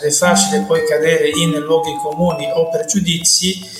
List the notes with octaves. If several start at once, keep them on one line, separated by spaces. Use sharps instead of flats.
G3
A#4
D4
G#5
E5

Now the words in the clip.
È facile poi cadere in luoghi comuni o pregiudizi